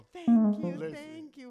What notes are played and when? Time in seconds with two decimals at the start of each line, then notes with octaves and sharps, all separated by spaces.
0.28 A#3
0.36 A3
0.44 G#3
0.63 F3